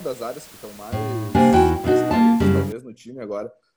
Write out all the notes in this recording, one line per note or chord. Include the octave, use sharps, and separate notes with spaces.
A2
C3 A#3 D4 G4 G#5
E2 D#4 E4 F#4 G5 G#5
B2 D4 D#4 F#4
A#3 F4 A5
F#2 C#3 G3 E4